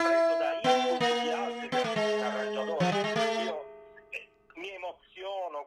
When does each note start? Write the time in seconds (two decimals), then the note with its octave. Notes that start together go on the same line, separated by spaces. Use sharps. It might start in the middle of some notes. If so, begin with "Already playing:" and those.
Already playing: E4
0.64 B3
1.00 A#3
1.72 B3
1.84 A3
1.96 G#3
2.80 F3
2.92 G3
3.04 G#3
3.16 A3